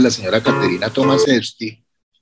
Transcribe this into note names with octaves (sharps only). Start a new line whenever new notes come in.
C#3 F3
A2 F3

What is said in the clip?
la señora Caterina Tomasewski,